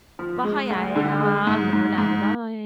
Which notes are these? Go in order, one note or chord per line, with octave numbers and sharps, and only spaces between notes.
F3
G#3
D2
D3
G#3
G#2
G#2
G#2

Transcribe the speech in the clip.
hva har jeg og andre å lære da,